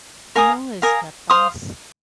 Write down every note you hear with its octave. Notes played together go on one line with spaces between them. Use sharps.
A#4 F5 G#5 D#6
A#4 F5 G#5 D#6
C5 F5 C6 D#6